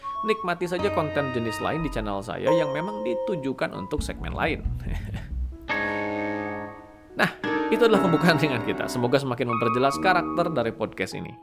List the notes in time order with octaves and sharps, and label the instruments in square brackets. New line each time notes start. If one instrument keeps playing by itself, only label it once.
[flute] C#6
[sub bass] F#2 [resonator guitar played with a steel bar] D#4 [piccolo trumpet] A#5 [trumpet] D#6
[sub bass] F1
[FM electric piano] C5 A#5
[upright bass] C#4
B1
F2
F1
B2
E1
G#2
C#3
B1
[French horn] G#2 [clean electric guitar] D4 D#4 C#5
[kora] D4 A4 [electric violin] D#4 A#4 [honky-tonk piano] G#6
[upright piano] C2 [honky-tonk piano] C#4 E6 [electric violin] A#5
[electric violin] F#4
[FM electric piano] C#6 D#6
[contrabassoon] D#2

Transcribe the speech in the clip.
Nikmati saja konten jenis lain di channel saya yang memang ditujukan untuk segmen lain. nah, itu adalah pembukaan ringan kita. Semoga semakin memperjelas karakter dari podcast ini.